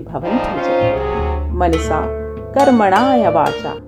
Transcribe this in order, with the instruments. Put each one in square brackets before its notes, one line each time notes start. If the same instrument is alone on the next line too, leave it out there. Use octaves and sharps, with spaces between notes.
[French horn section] G#2 C3 D#3 F3 G3 D#4
C4 C#4 D#4 F4 C5
C3 F#3 G#4
[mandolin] A3
F#5
D5
A#4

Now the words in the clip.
भवन्ति च। मनसा कर्मणाय वाचा